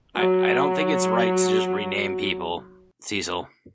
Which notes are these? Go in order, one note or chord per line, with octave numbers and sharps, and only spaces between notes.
F#3 F#4